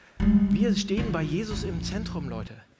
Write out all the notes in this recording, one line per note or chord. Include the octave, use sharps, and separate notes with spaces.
G3 G#3
D#3 F4
A#1 F2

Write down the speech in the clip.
Wir stehen bei Jesus im Zentrum, Leute.